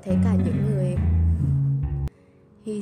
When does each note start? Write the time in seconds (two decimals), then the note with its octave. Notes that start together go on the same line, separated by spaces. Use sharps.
0.10 F#2 F#3
0.39 B3
0.46 A3
0.52 C#3 G3
0.96 E2 A3
1.39 C#3
1.82 C#2